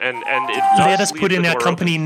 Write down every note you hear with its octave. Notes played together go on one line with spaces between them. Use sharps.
A#5
G#5
C6
F5
G5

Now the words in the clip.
And and it let us put in our company open.